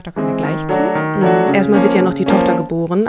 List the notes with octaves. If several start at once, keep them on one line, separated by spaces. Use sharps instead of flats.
E3 G#3 C4
D#3
F#3 A3 D4 F#4
D#3
F#3 A3 D4 F#4
C#3
F3 A#3 C#4
C#3
F3 A#3 C#4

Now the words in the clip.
Äh, da kommen wir gleich zu. Mm, Erstmal wird ja noch die Tochter geboren.